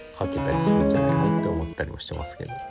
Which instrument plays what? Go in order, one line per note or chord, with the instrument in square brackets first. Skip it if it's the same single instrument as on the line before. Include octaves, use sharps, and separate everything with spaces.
[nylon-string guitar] C#4
C#3
E3
G#3
C#4
C#3
E3
G#3
E4